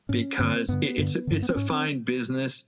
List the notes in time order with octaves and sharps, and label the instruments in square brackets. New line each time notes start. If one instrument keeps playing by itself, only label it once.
[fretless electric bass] G#2 C#4
G2 D3 C4
G2 D3 B3
G2 D3
G2 D3
B3
C4
G#2 C#4
C4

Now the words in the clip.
because it, it's it's a fine business.